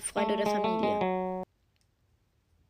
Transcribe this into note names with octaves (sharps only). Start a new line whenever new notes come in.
A3
G#3
A3
G#3
F#3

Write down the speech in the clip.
Freunde oder Familie?